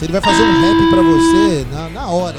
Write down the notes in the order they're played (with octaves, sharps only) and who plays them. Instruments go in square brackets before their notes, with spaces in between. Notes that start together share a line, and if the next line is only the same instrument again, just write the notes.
[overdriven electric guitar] E4 A#5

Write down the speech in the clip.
Ele vai fazer um rap pra você na, na hora.